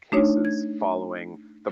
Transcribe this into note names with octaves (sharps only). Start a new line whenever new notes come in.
A3 D4 D#4 C#5
G#6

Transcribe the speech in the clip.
cases following the